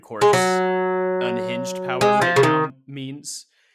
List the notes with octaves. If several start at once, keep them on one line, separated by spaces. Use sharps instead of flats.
G#3
F#3
G#3
F3
C#3
D#3